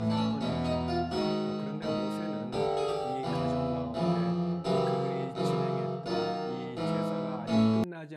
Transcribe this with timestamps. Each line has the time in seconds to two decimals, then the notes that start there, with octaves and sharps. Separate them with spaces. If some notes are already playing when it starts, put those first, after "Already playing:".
Already playing: A2 E3
0.10 D4
0.17 C#4
0.41 E2 B2 C#4
0.65 D#4
0.88 F4
1.11 G#2 D#3 F#4
1.82 G#2 D#3
2.53 G2 D3 G4
2.77 G#4
2.88 G4
3.23 E2 C#3 E3
3.94 F2 C#3 E3
4.64 F#2 C#3 E3 G4
5.35 F#2 C#3 E3
6.06 F#2 D#3 F4
6.77 G#2 E3
7.47 A2 E3 C#4